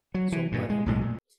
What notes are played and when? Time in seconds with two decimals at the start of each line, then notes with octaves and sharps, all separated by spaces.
0.14 F#3
0.32 E3
0.52 G2 A#2
0.70 G#3
0.86 B1 A2 F3 G#3
1.01 A#2